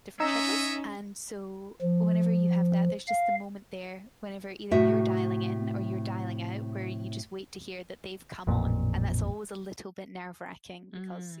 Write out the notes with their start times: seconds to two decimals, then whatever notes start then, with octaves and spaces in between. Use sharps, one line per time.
0.20 C#4 D#4 C#5 D#5 E5 E6
1.82 F3
3.07 F5
4.71 A2 C3 F#4 E5
8.47 A1 F2 A#2